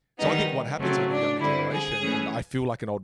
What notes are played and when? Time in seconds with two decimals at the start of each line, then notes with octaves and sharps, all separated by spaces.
0.18 D#3 G3 B3 D#4
0.79 C#3 F#3 A3 C4
1.09 D4
1.39 D3 G3 C4 E4
1.69 G#4
1.99 E3 A3 C#4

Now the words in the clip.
So I think what happens with the younger generation, and I feel like an old